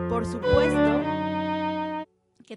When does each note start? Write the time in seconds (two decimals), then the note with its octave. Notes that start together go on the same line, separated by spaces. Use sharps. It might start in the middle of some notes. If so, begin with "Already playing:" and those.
Already playing: F2 F3
0.42 D2 D3 F#3 B4
0.73 D4
1.02 F#2 D#4